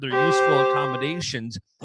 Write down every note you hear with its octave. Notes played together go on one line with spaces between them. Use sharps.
G4 C5